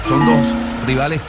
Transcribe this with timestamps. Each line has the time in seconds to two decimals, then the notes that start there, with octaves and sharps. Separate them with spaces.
0.05 E4
0.13 C4
0.21 A#3
0.29 C#5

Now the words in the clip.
son dos rivales